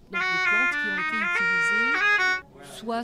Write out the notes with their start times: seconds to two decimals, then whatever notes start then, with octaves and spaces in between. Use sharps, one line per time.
0.14 F4
0.20 F#4
0.45 F4
0.72 D4
0.98 D#4
1.10 D#4
1.24 F4
1.36 A#4
1.95 F#4
2.01 G#4
2.18 F#4